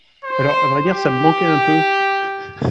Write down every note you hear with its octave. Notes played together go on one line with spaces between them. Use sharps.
C5
G4